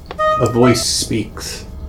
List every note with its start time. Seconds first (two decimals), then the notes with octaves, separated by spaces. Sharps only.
0.19 D#5
0.63 E5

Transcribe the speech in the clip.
a voice speaks.